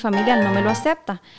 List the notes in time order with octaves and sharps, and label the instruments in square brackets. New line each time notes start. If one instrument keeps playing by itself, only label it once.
[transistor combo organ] F4 G#4 [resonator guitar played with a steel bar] C#5 G5 [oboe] A#5
[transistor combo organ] F#4 G4 A4 [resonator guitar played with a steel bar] D5
[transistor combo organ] A2 A#3 [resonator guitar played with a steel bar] G#5
[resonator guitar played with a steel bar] A#2
G5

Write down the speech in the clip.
familia no me lo acepta.